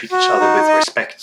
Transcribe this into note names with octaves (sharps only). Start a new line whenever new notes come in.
F#4
D#4
D#5